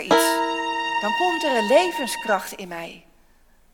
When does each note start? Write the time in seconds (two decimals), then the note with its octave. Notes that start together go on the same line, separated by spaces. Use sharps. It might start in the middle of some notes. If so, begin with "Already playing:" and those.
0.11 E4 A#4 A#5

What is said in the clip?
iets. Dan komt er een levenskracht in mij.